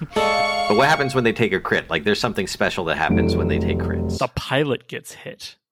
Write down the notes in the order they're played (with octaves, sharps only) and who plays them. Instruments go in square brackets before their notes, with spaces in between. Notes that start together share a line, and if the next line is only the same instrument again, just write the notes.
[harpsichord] G#3 D4 [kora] A4 [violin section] F5 C#6
[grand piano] F1 E3 F#3 A3 D7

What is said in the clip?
but what happens when they take a crit? Like there's something special that happens when they take crits. The pilot gets hit.